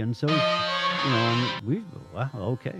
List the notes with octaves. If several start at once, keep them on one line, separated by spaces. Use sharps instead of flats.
F3 D#5
C#5
D#3
E3 C5
E3
G3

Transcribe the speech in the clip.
And so, you know, and we, well, okay.